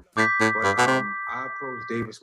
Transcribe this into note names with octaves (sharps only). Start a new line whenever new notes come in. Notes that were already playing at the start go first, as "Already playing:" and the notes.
A2 D6 G6 B6
A2
G2
B2
C3